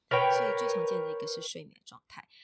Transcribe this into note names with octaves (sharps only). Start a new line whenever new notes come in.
A#4 B4 C#5 G5